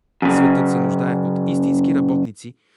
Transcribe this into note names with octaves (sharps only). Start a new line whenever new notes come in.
F#2 C#3